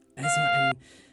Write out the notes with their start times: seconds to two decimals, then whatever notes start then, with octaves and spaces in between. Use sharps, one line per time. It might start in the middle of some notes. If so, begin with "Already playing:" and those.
0.24 F5